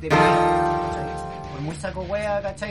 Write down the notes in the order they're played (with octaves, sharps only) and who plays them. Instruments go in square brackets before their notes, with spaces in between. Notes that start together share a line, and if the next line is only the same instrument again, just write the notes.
[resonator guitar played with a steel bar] D#3 F3 G3 F4 A4 A#4